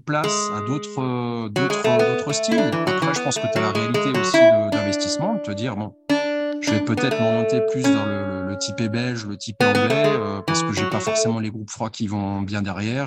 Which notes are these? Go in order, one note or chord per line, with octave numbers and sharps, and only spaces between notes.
G#3
F#3
G#3
A3
B3
A3
E4
D4
E3
F#3
E3
B3
A3
F#3
G#3
G#3
F#3
E4
D4
D4
D4
B3
A3
C#4
B3
B3
A3
G#3
E3
F#3
F#3
A3